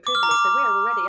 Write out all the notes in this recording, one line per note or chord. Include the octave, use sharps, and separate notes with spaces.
D6
F6
A#5
D6